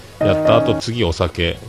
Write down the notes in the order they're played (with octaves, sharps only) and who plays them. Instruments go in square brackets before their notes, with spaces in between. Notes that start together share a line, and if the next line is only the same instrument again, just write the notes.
[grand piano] D#3 [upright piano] D#5
[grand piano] C#4 [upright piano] D#5